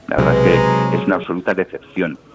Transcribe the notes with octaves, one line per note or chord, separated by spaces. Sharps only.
B1 C3 G#3
G#4 C#5 A#5